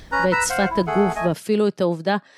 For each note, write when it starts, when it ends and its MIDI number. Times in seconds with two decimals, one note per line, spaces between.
0.12 0.25 61
0.12 0.25 71
0.12 0.25 82
0.32 0.44 71
0.32 0.44 82
0.32 0.44 83
0.32 0.44 88
0.50 0.68 72
0.50 0.68 77
0.50 0.68 78
0.70 0.82 64
0.87 1.12 57
0.87 1.12 68
0.87 1.12 69
0.87 1.12 78
1.15 1.26 57
1.15 1.26 75
1.15 1.26 80